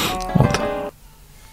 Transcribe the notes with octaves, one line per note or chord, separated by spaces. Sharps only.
F#3
C#4 E4
C4 D4 B4 C5
D4 D#4 G#4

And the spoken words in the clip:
Вот.